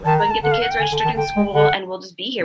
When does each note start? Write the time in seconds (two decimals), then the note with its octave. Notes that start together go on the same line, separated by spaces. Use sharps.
0.05 D#3 A5
0.19 A#5
0.31 A5
0.43 D3 F#5
0.52 F5
0.61 F#5
0.70 G5
0.80 D3 G#5
0.92 D3
0.98 A5
1.05 D#3
1.17 D3 G5
1.36 G#3
1.53 D3 F#5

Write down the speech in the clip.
Let's go and get the kids registered in school and we'll just be here.